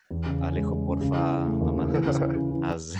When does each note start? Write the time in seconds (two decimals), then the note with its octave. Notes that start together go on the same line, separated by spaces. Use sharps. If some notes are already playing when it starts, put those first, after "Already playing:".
0.11 E2
0.26 C#3
0.41 C#4
0.56 G#3
0.71 G#3
0.86 C#4
1.01 C#3
1.16 E3
1.31 E3
1.46 A3
1.61 D#2
1.76 C#3
1.91 E3
2.06 C#3
2.21 E3
2.35 C#3
2.51 E3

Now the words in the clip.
Alejo, porfa, mamá tenemos